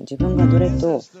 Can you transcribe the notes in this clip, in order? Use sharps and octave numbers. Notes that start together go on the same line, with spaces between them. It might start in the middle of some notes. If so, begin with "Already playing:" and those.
C2 D4
A#2 C4
C2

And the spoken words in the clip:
自分がどれと